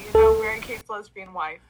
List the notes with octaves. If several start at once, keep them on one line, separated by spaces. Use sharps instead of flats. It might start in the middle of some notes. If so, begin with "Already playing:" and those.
C#2 A4